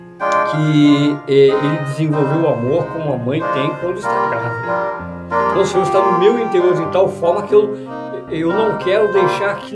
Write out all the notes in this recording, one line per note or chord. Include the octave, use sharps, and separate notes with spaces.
G#3 D4 F4 G5
F5
G#3 D4 F4
G#3 C4 D#4 D#5
G3 C4 D#4 C5
G#3 D#4
G#3 D4 F4 C5
G3 A#3 F4 A#4
G3 D4 F4
A#3 D4 F4 A#4
A#4
G#4
G4
A#3 F4
G#3 D4 F4
G#3 D4 F4
A#3 D#4
G3 A#3 D#4 A#4
C5
G3 A#3 F4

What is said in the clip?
que é, ele desenvolveu o amor como a mãe tem quando está grávida. Então o Senhor está no meu interior de tal forma que eu, eu não quero deixar que